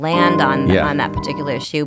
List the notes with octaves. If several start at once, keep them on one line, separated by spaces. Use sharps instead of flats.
G2 D#3 G3 D4 C6
B5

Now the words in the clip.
land on Yeah. on that particular issue.